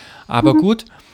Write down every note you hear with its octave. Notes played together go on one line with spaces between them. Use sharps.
D#4
D#4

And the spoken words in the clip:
Aber gut,